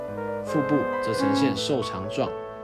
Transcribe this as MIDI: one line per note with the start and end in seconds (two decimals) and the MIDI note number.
0.16 0.40 70
0.49 1.38 72
1.20 1.54 61